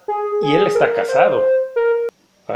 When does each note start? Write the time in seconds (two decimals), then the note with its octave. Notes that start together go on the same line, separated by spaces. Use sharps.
0.08 G#4
0.43 G#4
0.75 A#4
1.08 C5
1.76 A#4